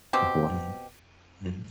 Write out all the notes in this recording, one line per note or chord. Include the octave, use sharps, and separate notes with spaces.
B2 C4 G4